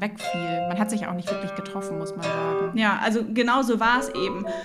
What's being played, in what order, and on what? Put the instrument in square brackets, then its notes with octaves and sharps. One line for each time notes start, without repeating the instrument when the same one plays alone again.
[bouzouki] C5 F5
G3
B2 G3 G4
[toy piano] D#5
A4 C#5 G5
F#4 G4 A4 B4 G5 D#6
F4 B5
F4 E5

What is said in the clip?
wegfiel. Man hat sich auch nicht wirklich getroffen, muss man sagen. Ja, also genau so war es eben.